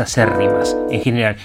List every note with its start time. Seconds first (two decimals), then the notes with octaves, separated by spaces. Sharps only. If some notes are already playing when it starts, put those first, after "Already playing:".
0.20 B3 D4 D#4 F4 A4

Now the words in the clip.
acérrimas, en general.